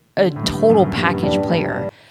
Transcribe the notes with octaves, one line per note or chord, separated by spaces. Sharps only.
D3
A2
G2
F#2
G2
G2 G3 D4 G4
G2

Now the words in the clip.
a total package player,